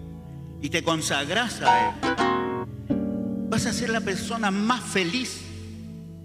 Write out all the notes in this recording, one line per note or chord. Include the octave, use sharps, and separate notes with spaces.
A2 B4 F#5 G5 A#5
C4 E4 A4 B4
G#3 A#3 C4 F#4
G3 A#3 C#4 D4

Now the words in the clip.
y te consagras a Él, vas a ser la persona más feliz.